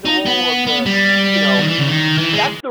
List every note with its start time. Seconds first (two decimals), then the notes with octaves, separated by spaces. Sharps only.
0.05 D#4
0.26 B3
0.67 B3
0.86 G3
1.58 D#3
1.67 E3
1.78 C#3
1.87 D#3
2.18 E3
2.32 G#3